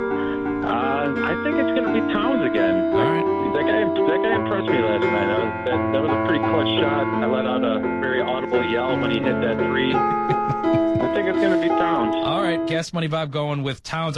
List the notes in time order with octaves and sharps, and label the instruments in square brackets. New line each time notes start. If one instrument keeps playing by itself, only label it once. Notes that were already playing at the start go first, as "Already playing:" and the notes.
Already playing: [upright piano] G3 A#3
D3
D3
A#3
A#3
E4
D3
E4
E4
G3
G3
E4
G3
A2
F3
F3
F3
A2
A2
A2
F3
A3
C4
F3
F3
F3
C#3
A3
F3
G#4
G#4
E4
E4
E4
G#4
E4
E4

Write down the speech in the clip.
Uh, I think it's going to be Townes again. All right. That guy, that guy impressed me last night. That was that. That was a pretty clutch shot. I let out a very audible yell when he hit that three. I think it's going to be Townes. All right, Gas Money Bob going with Townes.